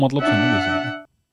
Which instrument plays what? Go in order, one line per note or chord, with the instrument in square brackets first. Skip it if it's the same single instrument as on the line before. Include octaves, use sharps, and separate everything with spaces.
[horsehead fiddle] D4 E5 [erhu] F#5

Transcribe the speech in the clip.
मतलब छैन बेसिकली